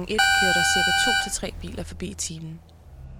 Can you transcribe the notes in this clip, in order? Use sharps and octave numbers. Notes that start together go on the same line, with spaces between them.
G5 F#6